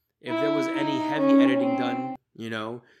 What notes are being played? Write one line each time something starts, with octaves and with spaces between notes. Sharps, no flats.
E4
D#4
C#4
C4